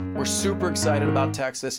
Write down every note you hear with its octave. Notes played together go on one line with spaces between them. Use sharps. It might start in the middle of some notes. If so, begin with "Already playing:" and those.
Already playing: F#2
G#3
F#2
G#3
G#2
D#3